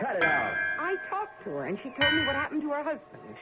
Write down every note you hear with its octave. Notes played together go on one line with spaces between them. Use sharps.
G6 G#6 C7 D7
F#6 G6 A#6 C7 D7 F#7